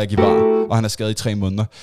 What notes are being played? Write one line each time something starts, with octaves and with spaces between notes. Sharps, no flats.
A3 E4 F#4 G4 A4 A#4